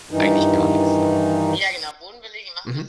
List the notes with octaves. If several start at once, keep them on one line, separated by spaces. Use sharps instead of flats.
G2 D#3 E3 D#4